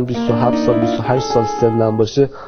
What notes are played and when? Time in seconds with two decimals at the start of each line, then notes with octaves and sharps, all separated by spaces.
0.14 A#3
0.27 D4
0.40 D4
0.53 D#4
0.63 D4
0.72 E4
0.82 F4
1.04 G#4
1.17 A4
1.30 G#4
1.59 G#4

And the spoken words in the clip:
27 سال 28 سال سنم باشه